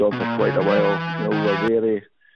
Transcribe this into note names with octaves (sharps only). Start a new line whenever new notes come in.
B2
A#2
C#3
E3
G3
E3
D#3
E3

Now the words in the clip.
on for quite a while. You know, we were wary.